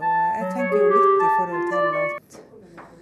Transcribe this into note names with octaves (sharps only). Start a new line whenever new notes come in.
A5
F#3
C#5
G#4
G4
A5
F4
D5
C#6